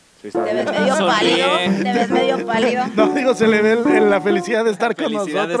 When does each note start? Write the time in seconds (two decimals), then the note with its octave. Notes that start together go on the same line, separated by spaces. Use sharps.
0.35 F4 A4 C#5
0.78 G3
1.22 C4 F4 A#4
1.66 G3
2.10 C4 F4 A#4
2.54 A3
2.98 D4 F#4
3.42 A3
3.85 D4 F#4
4.30 F4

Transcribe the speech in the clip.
Sí, está Te bien. ves medio Sonríe. pálido. Te ves medio pálido. No, digo, se le ve el- el- la felicidad de estar con felicidad de nosotros.